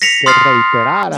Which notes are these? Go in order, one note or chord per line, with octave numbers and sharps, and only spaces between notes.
A#6 B6 C#7 F7
C6 D#6 F6 A6 C7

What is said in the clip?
que reiterara.